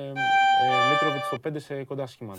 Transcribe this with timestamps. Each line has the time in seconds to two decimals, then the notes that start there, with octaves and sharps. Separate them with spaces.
0.17 G5
0.70 D5